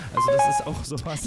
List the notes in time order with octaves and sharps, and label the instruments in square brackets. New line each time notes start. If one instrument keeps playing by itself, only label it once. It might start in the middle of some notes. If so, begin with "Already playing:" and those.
[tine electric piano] C6
C#5
G#5